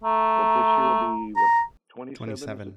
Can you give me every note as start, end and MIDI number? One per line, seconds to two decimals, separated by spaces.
0.04 1.14 57
0.04 1.23 82
1.36 1.62 82